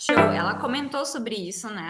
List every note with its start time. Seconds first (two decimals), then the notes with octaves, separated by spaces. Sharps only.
0.09 D4
0.17 G2 E3 G3 E4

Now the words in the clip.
Show, ela comentou sobre isso, né?